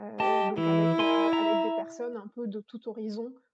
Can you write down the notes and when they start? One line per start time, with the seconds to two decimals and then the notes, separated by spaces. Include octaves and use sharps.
0.20 G4 D#5 A5
0.58 E3 E4
0.99 A#4 G#5 C6
1.33 E5 A#5